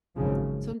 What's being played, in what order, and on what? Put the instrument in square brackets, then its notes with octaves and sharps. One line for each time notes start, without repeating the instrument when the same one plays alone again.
[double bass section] G#1 F#2 C#3 F3